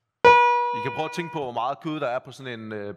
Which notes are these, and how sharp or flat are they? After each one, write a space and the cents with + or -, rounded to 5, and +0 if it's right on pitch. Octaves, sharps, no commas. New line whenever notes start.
B4 -40